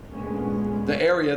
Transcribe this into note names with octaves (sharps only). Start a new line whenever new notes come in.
D2 A#2 G#3 B3 C#4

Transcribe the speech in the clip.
The area